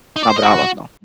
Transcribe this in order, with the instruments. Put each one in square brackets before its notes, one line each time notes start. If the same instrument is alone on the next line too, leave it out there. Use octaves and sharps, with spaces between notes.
[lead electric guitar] D#4
D5
C5
D#5
F#4